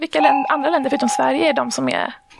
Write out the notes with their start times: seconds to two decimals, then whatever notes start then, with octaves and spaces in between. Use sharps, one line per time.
0.20 G5 G#5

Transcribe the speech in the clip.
Vilka länd, andra länder förutom Sverige är de som är